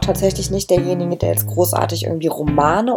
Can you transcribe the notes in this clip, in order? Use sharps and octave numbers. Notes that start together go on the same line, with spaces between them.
B1 D3 F#3
C#3 F3 C#4 D4
G#2
A#1 A2 E3 C4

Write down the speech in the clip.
tatsächlich nicht derjenige, der jetzt großartig irgendwie Romane